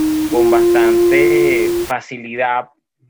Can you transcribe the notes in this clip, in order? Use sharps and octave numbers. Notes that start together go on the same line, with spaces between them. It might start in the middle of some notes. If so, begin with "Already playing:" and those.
Already playing: D#4
D#4
F4